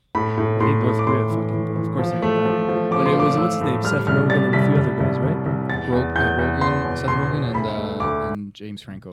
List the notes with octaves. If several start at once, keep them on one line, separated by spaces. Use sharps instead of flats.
A2 B5
A2
A2 C6
A2
D6
A2 C6
E3
E3
E3
F3
A3
F3
F3
F3 D6
C6
F3 D6
F3 E6
A2
G3 F6
C2 F6
G3 A6
C2 B6
C2
C2
C2
C2
E2 A6
E2
E2 G6
E2
E2 C6
B2
B2 C6
E2
D2 B5
A3
D2 D6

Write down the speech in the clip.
I think North Korea fucking well, of course they're gonna ban it. But it was what's his Uh, name? Seth Rogen and a few other guys, right? Rog, uh, Rogen, Seth Rogen, and uh, and James Franco.